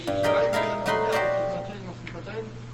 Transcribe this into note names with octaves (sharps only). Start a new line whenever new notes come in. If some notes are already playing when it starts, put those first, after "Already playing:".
G2
G4 G#4 A#4 D5 D#5 G5
D#4 E4 G#4 A#4 F5
F#3 A3 D#4 B4 F#5 C6
F#4 G4 C5 D5 D#5 F5